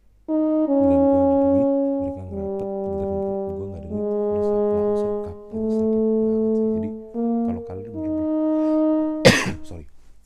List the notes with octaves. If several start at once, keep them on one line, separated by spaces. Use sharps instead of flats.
D#4
C#4
G3
G#3
A3
A#3
D#4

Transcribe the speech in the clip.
Giliran gue ada duit mereka ngerapet giliran gue nggak ada duit. Lu lau sokap. Itu sakit banget sih. Jadi kalau kalian bener-bener sorry.